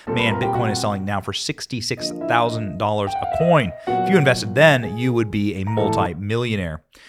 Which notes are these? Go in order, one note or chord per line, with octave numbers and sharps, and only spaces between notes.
A#2 G3 C4 A4 A5
B4 B5
A#4 A#5
G4 G5
F#4 F#5
D3 F3 A#3 D#5
E4 E5
D#5
G5
F#5
F5
E5
D#5
A#2 F#3 B3 F#4 F#5
G#4 G#5
A#5
A2 E3 G3 A4 A5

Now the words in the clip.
Man, Bitcoin is selling now for $66,000 a coin. If you invested then, you would be a multi-millionaire.